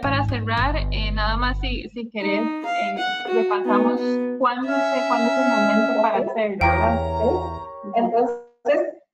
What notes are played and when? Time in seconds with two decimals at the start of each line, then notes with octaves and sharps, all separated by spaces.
0.03 G#1
0.28 G#2
0.57 G1
2.21 D#4
2.66 F5
2.98 F#5
3.27 F#4
3.65 B3 D#4
3.98 B3
4.66 C#4 E5
6.61 E2 G4 A#4 C#5 G5 A#5